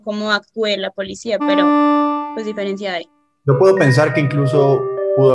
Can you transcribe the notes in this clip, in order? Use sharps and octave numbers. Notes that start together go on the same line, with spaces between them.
D4
B4
A#6
D#5
G4
D5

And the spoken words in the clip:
cómo actúe la policía, pero pues diferencia hay. Yo puedo pensar que incluso pudo